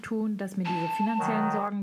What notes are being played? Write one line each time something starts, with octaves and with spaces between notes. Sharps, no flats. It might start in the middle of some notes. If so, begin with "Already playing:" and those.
A5
D#3 F#3